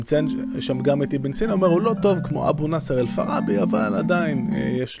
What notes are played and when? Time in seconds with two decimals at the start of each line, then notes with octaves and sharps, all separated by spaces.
0.12 A3 C4
0.69 G3 A#3
1.42 F3
1.46 E3 G3
1.65 E3 G3
1.84 D3 F3
1.97 C3 E3
2.09 D3 F3
2.98 G3 A#3
3.17 F3 A3
3.36 F3 A3
3.55 A3 C4
3.75 G3 A#3
3.94 F3 A3
4.12 E3 G3
4.32 F3 A3
4.51 G3 A#3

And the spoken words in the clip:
מציין שם גם את אבן סינא, אומר, הוא לא טוב כמו אבו נאסר אל-פרבי, אבל עדיין אה, יש